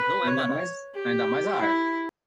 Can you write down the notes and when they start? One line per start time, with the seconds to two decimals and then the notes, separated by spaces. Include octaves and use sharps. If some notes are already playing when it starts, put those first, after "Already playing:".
Already playing: B4
0.27 C#5
0.94 G4
1.60 E4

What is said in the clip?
Não é ainda barato. Mais, ainda mais a ar.